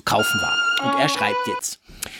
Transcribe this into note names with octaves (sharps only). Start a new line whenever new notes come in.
F6
C#4
B4